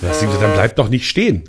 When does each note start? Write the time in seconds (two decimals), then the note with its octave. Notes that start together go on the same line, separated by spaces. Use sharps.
0.09 D#3
0.26 C#3
0.44 D#3